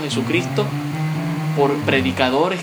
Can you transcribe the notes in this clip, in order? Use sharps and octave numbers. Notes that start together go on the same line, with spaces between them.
A#2
B2
C3
C#3
D3
D#3
D3 E3
D#3
D3
G#2
F#2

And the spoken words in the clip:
Jesucristo, por predicadores